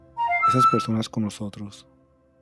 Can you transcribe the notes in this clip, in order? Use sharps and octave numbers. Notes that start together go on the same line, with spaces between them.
A#5
F5
E6